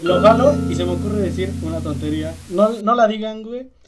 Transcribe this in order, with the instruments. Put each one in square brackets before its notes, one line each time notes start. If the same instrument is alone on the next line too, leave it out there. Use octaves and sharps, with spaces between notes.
[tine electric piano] F2 C#3 A#3 E6 F6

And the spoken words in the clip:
Lo jalo y se me ocurre decir una tontería. No, no la digan, güey.